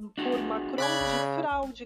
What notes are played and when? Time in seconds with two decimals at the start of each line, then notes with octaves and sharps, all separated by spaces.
0.18 D4 F#4 G#4
0.78 C#3 D5 B5 F#6 G#6